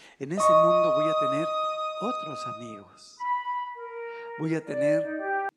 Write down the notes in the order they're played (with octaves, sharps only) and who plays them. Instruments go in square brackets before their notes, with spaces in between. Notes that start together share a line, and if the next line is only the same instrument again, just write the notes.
[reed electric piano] D#5 C#6 [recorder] D#6
[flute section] B5
A#4
D5
D#4
G4